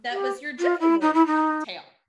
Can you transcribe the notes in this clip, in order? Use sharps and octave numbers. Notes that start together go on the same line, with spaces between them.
G4
F4
E4
D#4
E4
D#4